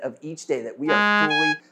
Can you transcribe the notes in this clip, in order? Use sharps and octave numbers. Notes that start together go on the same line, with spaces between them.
G#3
G#5